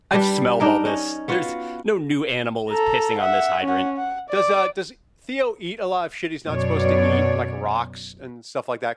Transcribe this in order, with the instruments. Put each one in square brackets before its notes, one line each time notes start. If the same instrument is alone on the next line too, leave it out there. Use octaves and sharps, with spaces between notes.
[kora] G3 D4 B4
D4 D#4 A#4
C#4 D#5
B3 F4 F#4
[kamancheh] A4 A#5
E5 F#5
C#4 F#5
F#5
D5 D6
[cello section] F#2 B2 C#5 D5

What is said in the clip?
I've smelled all this. There's no new animal is pissing on this hydrant. Does uh does Theo eat a lot of shit he's not supposed to eat, like rocks and stuff like that?